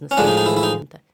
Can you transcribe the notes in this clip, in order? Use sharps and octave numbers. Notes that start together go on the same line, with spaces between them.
C#4
A2 F3 G#3 D4
D#4
D#4
E4
E4
D#4